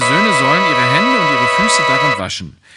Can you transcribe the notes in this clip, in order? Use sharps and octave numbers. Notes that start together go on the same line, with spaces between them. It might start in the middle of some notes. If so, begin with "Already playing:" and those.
B4 C#5 D#5 E5 B5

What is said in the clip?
Söhne sollen ihre Hände und ihre Füße darin waschen.